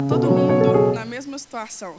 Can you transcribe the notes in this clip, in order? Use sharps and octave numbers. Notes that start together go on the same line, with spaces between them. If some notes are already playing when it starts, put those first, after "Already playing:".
Already playing: C#3
B2 A4
C#5
F#3
C#5
B2 C#5
A4
B2
G#4